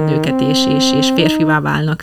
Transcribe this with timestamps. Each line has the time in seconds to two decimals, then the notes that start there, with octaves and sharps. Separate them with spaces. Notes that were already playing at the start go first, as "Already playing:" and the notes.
Already playing: D#3
0.27 C4
1.19 D#4